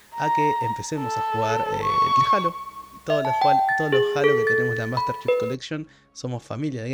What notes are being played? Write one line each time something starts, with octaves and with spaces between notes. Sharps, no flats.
A#5
A4
C#6
E5
A5
G5
A6
G#4
A4
A6
B5
B4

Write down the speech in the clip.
a que empecemos a jugar eh, el Halo. Todos los, Hal- todos los Halo que tenemos la Master Chief Collection somos familia de